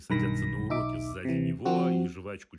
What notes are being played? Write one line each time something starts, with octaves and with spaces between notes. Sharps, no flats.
B1 G2 D#3 B5 A#6
B1 D#4 E5 D6
C3 E3
F3 C4 F#4